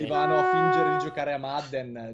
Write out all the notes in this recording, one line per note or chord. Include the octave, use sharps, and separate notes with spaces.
F#4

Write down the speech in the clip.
divano a fingere di giocare a Madden.